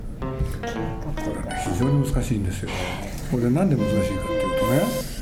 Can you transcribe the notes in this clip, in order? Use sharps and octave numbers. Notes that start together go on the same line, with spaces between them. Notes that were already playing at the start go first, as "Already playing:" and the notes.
C3
A#3
A2
D#4
F#5
F2
B4
C5
C5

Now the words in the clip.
計画というか、ね、非常に難しいんですよこれなんで難しいかっていうとね